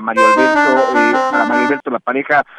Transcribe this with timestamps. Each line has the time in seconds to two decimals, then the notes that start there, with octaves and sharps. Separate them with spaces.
0.17 C5
0.36 D#4
0.55 D4
0.75 C4
0.94 D4
1.13 C4
1.32 D4
1.51 D4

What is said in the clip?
Mario Alberto, eh, para Mario Alberto, la pareja